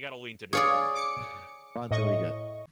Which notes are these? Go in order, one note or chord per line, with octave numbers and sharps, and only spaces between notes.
G#4 C#5 D5 F5 C#6
D6 C#7
A2 D#5 C#6